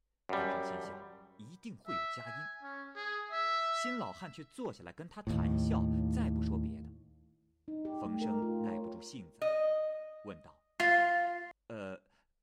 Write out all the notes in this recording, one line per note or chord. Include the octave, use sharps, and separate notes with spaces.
F#2 G3
E5
G#5
C#4
G#4
E5
D#2 A2
D#4
G4
A3
A#4
F4
C#5
D#5
F4 A6 C7